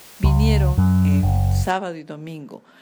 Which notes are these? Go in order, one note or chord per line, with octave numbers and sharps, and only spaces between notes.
C#2
F#2
F#1